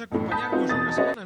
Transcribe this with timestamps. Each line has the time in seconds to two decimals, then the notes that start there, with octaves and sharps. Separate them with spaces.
0.12 A1 A2
0.31 A5 B5 D#6 G6 B6
0.52 B3 C4 D#4 F4 F#4
0.69 E2 B2 D#6 A6
0.96 C#4 F#4 G#4 B4 C#5 D#5